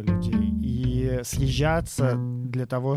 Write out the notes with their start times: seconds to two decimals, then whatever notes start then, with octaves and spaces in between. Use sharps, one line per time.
0.07 F#1 G2 F3
0.33 D#2 G3 A3
0.83 A#1
1.32 E1 A#1
1.98 B2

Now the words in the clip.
людей. И съезжаться для того,